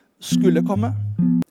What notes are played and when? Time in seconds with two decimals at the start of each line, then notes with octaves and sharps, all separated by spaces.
0.31 F3 B3
0.75 G#2
1.19 F3 B3